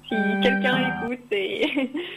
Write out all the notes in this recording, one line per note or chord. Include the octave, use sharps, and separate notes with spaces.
G3 G5
E2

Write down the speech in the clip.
Si quelqu'un écoute et,